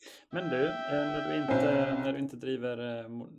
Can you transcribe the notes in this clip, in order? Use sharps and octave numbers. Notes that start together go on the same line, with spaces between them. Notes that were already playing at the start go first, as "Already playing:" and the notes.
E5 G5
B1 C4 C#4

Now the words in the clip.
Men du, eh, när du inte, när du inte driver eh,